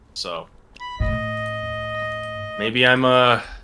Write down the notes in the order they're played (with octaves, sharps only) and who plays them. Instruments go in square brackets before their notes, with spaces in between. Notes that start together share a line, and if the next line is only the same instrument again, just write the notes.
[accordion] B5
[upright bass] A2 [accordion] D#5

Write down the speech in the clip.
So maybe I'm uh,